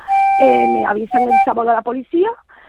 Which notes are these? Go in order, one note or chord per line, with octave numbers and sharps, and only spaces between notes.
G5
F#5
G5